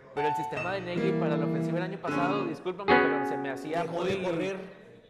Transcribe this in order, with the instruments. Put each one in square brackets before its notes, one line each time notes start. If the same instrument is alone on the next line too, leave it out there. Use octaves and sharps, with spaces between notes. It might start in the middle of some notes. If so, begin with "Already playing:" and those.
[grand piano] F#5 A5
B1 D#5 E7
[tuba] E3 [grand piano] G3 A#3
[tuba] A#1 [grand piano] D3 C#4
[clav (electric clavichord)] B3 C#4 F#4 G#4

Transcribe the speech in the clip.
Pero el sistema de Nagy para la ofensiva el año pasado, discúlpame, pero se me hacía Dejó muy. de correr.